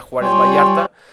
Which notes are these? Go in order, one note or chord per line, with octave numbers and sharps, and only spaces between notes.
G3 F4 C#5 D5 G5 G#5 C6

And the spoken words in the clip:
Juárez Vallarta,